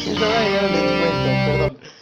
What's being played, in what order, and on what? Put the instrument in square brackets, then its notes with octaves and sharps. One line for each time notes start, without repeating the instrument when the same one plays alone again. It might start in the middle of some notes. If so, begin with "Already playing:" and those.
Already playing: [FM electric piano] F2 D3 A#3 D4
[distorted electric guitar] F3
[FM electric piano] D2 [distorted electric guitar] G3
[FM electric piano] D3 F3 C4
C2
G3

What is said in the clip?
todavía no les cuento, perdón.